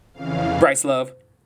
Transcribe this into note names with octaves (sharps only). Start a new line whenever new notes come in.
F2 C#3 E3 F5